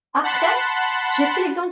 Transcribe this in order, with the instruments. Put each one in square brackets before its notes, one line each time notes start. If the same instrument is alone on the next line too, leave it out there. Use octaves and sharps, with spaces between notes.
[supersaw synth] F#5 A5 B5 C6 F#6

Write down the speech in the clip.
Après, j'ai pris l'exemple